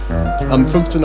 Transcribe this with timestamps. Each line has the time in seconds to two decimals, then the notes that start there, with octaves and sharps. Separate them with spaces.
0.10 E2
0.26 F5
0.40 C#3
0.57 D#3
0.74 E4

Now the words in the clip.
Am 15.